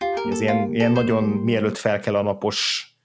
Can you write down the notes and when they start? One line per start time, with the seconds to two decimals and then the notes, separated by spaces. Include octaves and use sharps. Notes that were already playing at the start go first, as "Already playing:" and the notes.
0.01 F4 G4
0.17 A#4
0.25 A#3
0.32 A4
0.48 F4 G4
0.72 A#3
0.80 A4
0.96 A#3 C5
1.19 G3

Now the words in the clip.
Ez ilyen, ilyen nagyon mielőtt fel kell a napos